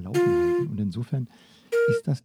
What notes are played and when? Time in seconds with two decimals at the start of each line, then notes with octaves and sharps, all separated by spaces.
0.14 F4
1.72 A#4